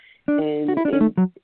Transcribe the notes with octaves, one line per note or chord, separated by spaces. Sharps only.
D4
F#4
E4
D4
C#4
A3
F#3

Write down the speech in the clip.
and and